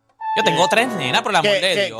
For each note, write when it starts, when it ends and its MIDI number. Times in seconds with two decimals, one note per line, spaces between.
0.21 0.70 81
0.74 1.22 39
0.74 1.22 47
0.74 1.22 52
0.74 1.22 55
0.74 1.22 56
0.74 1.22 66